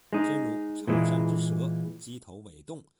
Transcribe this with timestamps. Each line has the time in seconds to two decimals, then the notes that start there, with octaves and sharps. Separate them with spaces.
0.13 G#3 D#4
0.87 A#2 E3 G#3